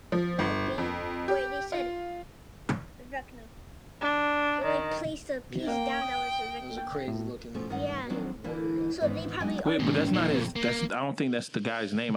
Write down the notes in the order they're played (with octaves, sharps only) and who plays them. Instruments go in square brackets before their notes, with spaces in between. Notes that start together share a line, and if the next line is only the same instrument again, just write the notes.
[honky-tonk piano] F3
G1
F2
G4
F4
[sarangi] D4
D#3
[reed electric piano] A#3 [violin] G5
[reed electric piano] D#6
G5
A2
[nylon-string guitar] B2 F3 A3 C#4
G2 D#3 D#4 D#5 F#5
D#3 F3 F#3 C4 D4 D#4
D3 E3 A#3
G#2 D#3 E3 B3 D#4
F#3 G#3 D4 E4 G5 G#5
[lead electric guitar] D#2 G#2
F2 A#2
A#3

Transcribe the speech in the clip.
that game where they said Vecna. They like placed a piece Yeah. down that was It was a crazy looking Yeah. little warrior guy. So they probably Wait, but that's not his. That's I don't think that's the guy's name.